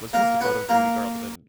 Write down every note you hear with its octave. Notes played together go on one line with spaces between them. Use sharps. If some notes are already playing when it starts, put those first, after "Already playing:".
A#3 A#4
B3 B4
A#3 A#4